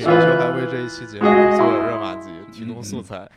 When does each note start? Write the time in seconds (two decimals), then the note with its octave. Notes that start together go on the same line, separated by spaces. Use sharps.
0.06 E3 F4 B4
1.21 G#3 F#4 G#4 D#5
1.59 E4 C6